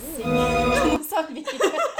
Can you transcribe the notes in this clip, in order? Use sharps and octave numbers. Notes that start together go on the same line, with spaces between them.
A#1 D#2 B3 F5 D#6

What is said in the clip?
Sim, tu não sabia.